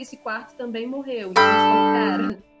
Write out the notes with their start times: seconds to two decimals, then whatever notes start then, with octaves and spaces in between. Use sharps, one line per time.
1.36 G2 A4 G5 B5